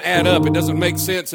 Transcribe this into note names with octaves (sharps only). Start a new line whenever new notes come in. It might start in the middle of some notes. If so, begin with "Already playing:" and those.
G2 D#3 A#3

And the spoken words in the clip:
add up. It doesn't make sense.